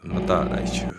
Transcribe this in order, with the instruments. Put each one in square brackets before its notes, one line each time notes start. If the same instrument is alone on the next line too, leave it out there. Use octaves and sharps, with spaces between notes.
[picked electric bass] A#1 F#3 G#3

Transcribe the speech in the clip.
また来週。